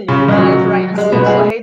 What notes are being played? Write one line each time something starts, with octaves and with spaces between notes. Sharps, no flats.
C#3 C#4
D#3 D#4
F#3
G#3
B2 B3
G#3 G#4